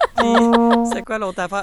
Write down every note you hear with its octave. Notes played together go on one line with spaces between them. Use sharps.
A#3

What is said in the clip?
puis, c'est quoi l'autre affaire?